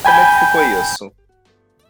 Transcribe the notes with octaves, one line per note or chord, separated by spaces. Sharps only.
G5 G#5 B5 G6